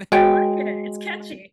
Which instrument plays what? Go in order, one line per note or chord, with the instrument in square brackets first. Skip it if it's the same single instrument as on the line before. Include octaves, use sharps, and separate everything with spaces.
[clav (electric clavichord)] G#3 [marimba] F#4 [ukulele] C#5 G5